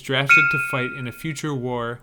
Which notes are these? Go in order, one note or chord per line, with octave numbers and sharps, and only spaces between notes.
F6 C#7 D#7 E7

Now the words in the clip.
drafted to fight in a future war